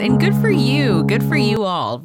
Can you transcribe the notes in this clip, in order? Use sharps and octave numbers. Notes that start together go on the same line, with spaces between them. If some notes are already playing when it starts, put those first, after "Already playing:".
Already playing: G#3
C#2
C#3
C#2
G#3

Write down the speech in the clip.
And good for you. Good for you all.